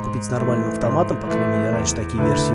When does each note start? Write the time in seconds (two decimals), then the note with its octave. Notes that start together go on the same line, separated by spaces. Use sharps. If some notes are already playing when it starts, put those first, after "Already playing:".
Already playing: G#2
0.37 E3 A3
0.82 G#2
1.27 E3 A3
1.73 E2
2.18 D3 A3 E4 B4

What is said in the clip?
купить с нормальным автоматом, по крайней мере, раньше такие версии